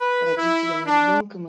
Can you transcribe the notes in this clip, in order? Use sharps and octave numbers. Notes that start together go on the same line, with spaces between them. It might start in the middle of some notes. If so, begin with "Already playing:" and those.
Already playing: B4
E4
D4